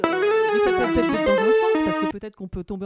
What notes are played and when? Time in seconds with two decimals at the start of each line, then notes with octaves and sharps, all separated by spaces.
0.04 E4
0.13 F#4
0.22 G#4
0.31 A4
0.49 G#4
0.66 F#4
0.84 E4
1.02 E4
1.09 C#4
1.14 D#4
1.26 C5
1.38 A4
1.75 D#4